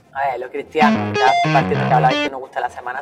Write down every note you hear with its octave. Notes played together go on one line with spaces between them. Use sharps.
A3
G#2
G#4
F5
D#3
F#2
C2
D#2
D4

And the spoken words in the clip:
A ver, lo cristiano, que estabas tú partiendo que hablabais que no gusta la Semana